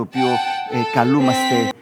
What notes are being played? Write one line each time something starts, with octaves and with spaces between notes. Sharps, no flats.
F#5 G5 A5
A4
C4 B6